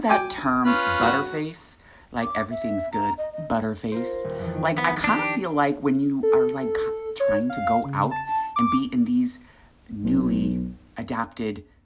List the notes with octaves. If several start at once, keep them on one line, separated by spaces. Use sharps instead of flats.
G5 G#5 D6
C#4 F4 B4
F#4 F#6
D6
E5
A#5
D#5
D#5
F4 A#4 C5
D#1
F2 E3
D#3
B3
D4 G4
A4
C#5
F5
C#3
A5
D6
B1